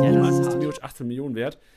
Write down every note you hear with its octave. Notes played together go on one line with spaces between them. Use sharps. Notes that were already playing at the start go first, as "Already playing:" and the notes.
Already playing: C#3 C5
F3